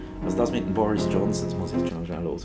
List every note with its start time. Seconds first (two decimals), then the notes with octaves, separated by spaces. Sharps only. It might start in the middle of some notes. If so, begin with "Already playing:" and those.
Already playing: F#2 D#3 F#3
0.22 F#2 D#3 F#3
0.97 F2 C3 F3 G#3 C4
1.73 C3 F3 C4